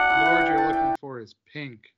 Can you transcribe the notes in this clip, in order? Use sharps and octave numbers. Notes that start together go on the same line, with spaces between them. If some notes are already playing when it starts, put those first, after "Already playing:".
Already playing: D4 F#4 F#5
E4
B4
G5
A5
G5